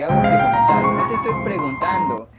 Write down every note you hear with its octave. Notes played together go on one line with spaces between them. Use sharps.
C#2 C3 F3 G#3 G5
F5
G5
A#5
C#2 C3 F3 G#3 C6
C#6
C#6
C#6
C#2 C3 F3 G#3 C6
C6
C6
G2 F3 G#3 A#5